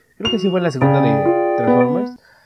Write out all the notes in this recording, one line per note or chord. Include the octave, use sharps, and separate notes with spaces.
F#4 F7
C#3 G#4 D5 G5
F4
B3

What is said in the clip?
Creo que sí fue en la segunda de Transformers.